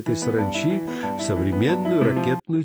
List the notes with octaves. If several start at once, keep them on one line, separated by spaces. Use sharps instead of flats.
E3
B3
G2
E4
E3
B3
G2
E4
E3
B3
G2
E4
C3
F3